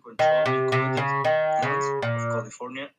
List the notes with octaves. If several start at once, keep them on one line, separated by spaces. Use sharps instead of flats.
D#3
C3
C3
C#3
D#3
C#3
A#2